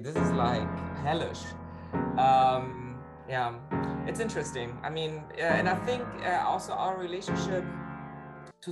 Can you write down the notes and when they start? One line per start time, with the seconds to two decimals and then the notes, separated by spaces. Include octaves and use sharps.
0.15 F1 E2 C#3 F3 G#3
1.93 D#2 C#3 F#3 B3
3.71 D#2 C#3 F#3
5.49 A1 G#2 F3
7.27 D2 C#3 F3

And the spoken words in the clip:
this is like hellish. Um yeah it's interesting. I mean uh, and i think uh, also our relationship to